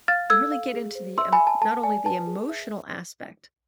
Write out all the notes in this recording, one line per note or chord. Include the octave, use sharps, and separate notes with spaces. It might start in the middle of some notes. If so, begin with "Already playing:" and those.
F5 F6 A6
A4 E6 G#6
F5
G#4
C5
E5 C6 E6
G#5 B5
E5
A5
A4 A5
D5 G#5
B4 A5
G#4
E5